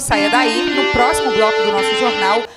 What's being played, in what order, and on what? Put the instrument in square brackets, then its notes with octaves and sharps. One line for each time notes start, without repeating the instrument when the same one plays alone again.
[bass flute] D4 [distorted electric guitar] F4
[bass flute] D4
[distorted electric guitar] D#4
[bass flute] F4
[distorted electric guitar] D4
[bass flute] G4
A4
[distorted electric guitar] C4
D4